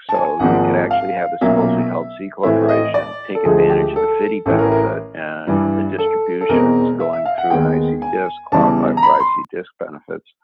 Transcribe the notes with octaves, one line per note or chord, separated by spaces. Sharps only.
A5
G#5
G#1 G#2 F3 A#3 F#5
F5
B1 A#2 F#3 A#3 C#4 E5
A2 E3 A3 C4 E5
E5
D#5
D5
A4
D2 D3 F3 G#3 G#4
G4
A4
A1 A2 E3 A4
A#4
A#4
G2 E3 G3
A4
A4
E2 B2 G#3 C4 A#4
E5
E5
F5
F#5
D#2 D#3 G#3 B3 G5
G#5
E2 C#3 E3 G3 A5
A#5
B5
C6